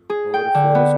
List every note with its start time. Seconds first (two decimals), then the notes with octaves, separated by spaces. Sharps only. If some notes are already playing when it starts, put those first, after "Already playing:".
0.10 G#4
0.34 G5
0.54 D3
0.75 B3